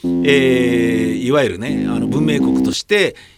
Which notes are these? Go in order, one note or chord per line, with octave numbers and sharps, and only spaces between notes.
F2
G#1
A#1
C2